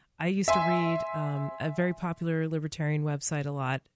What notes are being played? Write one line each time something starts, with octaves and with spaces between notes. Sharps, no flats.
E5 G#5 C6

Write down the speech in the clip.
I used to read um, a very popular libertarian website a lot.